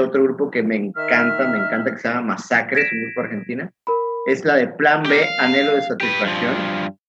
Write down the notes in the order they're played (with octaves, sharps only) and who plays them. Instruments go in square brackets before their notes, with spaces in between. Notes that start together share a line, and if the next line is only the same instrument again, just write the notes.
[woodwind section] D#3 E5 F6
[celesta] G#6 A#6 B6 D7 E7
A#4 B5
[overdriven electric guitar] G4 A#4
F5
G4 B4
G2 F3